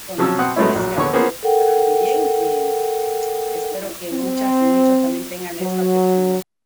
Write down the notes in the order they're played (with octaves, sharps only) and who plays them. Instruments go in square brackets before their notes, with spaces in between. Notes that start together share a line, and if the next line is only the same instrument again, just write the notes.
[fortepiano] C3 F3 F#3 C#4 A5 E6
B2 C4 F#5 D#6
F#3 G#3 A3 B3 C#4 E4
A#1 F#3
D#2 D3 B3 C#5 C#6
A#3 B3 C#4 G#4 C5 F#5
[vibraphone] A4 A#4 F#5 G5
[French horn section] C4
F#3